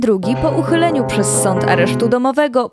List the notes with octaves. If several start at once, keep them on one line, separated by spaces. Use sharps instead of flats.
C3
C#4
G#3
C3
G#3
C3
G#3
B2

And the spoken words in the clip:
drugi po uchyleniu przez sąd aresztu domowego